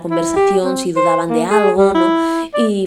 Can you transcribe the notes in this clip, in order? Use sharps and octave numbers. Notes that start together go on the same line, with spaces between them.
E4
G4
C4
C5
A#3
G#4
G3
E4
D5